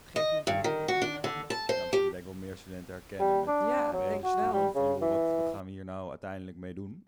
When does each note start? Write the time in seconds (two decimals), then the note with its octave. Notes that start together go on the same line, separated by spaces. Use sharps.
0.16 D#5
0.47 G2
0.64 D#3
0.88 F#4
1.02 D4
1.24 D3
1.50 A5
1.69 C5
1.93 G4
3.20 G3
3.48 D4
3.93 F#3
4.24 F#4
4.53 G3
4.75 C#3
5.01 E3